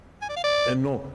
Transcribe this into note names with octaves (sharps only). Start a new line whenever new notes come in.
G#5
D5
F5
D5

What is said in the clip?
إنه